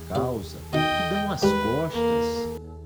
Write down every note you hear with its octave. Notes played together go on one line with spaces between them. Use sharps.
C3 D5
B2 D#3 D#4 D#5 G5
G#2 G3 G4 B4
A#3